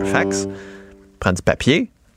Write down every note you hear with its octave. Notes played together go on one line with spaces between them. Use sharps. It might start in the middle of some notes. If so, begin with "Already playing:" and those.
Already playing: G2